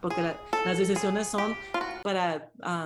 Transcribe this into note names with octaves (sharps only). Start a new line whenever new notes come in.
G#4
A4
G#4
G4
F4
F#4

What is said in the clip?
Porque las decisiones son para